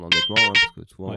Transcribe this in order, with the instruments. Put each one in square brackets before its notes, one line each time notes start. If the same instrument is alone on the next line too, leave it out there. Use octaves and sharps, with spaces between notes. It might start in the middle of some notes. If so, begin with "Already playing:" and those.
[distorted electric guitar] C5
A#4
A#4